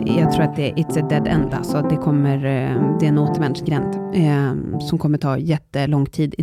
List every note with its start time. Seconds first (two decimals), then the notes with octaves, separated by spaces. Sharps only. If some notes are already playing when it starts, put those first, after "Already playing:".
Already playing: A2 D3 F3
0.09 C3
0.25 D3
0.89 C3
1.13 A2
1.37 C3
1.53 F3
1.69 C4
1.84 C4
2.75 G3
2.80 A3
3.25 D3
3.29 F3
3.77 G3
4.73 D3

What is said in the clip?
Jag tror att det är it's a dead end. Alltså det, kommer, eh, det är en återvändsgränd eh, som kommer ta jättelång tid i